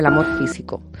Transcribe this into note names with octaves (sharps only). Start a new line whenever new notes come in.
E4 F6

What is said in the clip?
el amor físico,